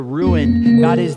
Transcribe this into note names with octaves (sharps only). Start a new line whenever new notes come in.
C#4
F2 A#3
A#3
C#3 A#3
A#4
G#4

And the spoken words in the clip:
ruined. God is